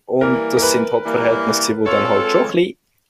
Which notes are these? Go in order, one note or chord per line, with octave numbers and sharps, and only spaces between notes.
E3 G3 A#3 A#4
A#4
B4
E3 G3 A#3
G#3 C4 F4 A4 C#5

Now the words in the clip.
Und das sind halt Verhältnisse die dann halt schon ein bisschen